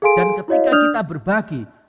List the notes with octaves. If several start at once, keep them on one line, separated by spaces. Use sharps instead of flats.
G#4 A4 F5 G#5 C6 D7
E4 F#4 C#5 D#5 F5
D4 D5 D#6 F6 G6 F7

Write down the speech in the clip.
Dan ketika kita berbagi,